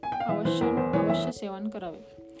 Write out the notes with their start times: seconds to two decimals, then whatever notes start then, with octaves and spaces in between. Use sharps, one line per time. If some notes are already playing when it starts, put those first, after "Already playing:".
0.03 G#5
0.12 G5
0.20 F5
0.29 E3 E5
0.45 E3 C5
0.61 E2 A#4
0.77 E2 C5
0.93 E3 C#5
1.09 E3 E5